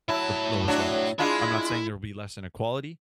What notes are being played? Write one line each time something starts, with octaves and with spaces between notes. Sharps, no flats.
A2 F#3 E4 A5
F#3 D4 F#4
G#3 D4 E4 F4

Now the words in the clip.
the lowest levels. I'm not saying there will be less inequality.